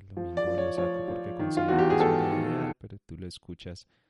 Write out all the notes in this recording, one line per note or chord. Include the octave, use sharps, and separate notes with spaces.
F3
D5
F3
C#5
F3 C#5
F3
D#3
F4
E2 F#4
G4
G#4
E2 A4
D#3